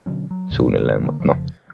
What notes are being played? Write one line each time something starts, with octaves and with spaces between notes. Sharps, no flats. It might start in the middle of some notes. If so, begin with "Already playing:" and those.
B2 D3 F#3 C#4
F#3
D#2 A2 C#3 F3
F#1 C#3
D3 D#3 A#3
F1 C#3 F3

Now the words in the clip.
suunnilleen, mutta no.